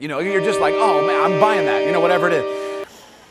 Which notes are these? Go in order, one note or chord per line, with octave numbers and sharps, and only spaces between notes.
D#4 G4 D5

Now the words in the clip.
You know, you're just like, oh man, I'm buying that, you know, whatever it is.